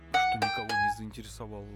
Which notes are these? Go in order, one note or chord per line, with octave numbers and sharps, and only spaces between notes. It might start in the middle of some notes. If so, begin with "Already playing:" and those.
F#5
G5
G#5